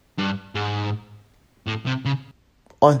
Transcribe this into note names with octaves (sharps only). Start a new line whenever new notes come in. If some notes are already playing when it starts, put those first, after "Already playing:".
G2
G#2
A2
C3
C#3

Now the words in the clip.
on